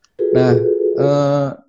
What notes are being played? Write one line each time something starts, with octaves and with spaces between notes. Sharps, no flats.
F4 F#4 G#4 A4 B4